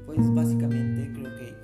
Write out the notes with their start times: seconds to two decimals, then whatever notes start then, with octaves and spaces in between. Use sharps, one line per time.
0.17 A#2 A#3